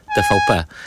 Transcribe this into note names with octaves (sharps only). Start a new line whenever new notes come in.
G#5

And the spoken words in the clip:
TVP,